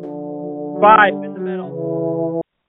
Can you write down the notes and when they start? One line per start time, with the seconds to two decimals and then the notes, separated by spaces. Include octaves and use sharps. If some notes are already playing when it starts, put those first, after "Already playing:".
Already playing: D3 F3
0.43 F3
0.73 F#3
1.03 G3
1.34 F#3
1.63 C#3 E3